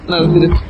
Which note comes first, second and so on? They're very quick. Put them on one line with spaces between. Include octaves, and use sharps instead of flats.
D#3 G#3 F3 F4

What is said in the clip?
Нас, говорит,